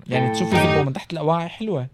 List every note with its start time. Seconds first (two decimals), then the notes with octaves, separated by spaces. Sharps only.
0.12 A2 A4 G5
0.51 F#2 D#4 G4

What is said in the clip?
يعني تشوفي زبه من تحت الاواعي حلوة.